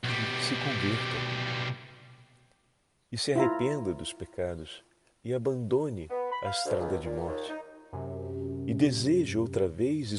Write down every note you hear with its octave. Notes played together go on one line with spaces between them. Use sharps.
B1 G3
E4 F4 A#5
B3
B5
F5
D2
C#2
A#2
D#2
D#4
F#2 C3